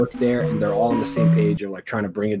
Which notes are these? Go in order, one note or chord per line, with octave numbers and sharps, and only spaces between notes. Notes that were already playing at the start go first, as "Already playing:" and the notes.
B3
D#3
B4
C#4
E3